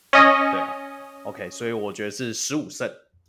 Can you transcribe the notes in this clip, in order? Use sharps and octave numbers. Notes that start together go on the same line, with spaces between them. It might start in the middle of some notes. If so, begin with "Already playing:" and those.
C#4 D#5